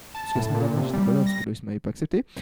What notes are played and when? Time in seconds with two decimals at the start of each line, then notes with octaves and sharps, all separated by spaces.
0.15 A5
0.35 A2
0.54 A#2
0.77 C3
0.93 G3
1.27 A#6